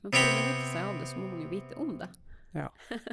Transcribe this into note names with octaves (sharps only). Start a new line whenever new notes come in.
C3 B3 C4 C#5 G5 B5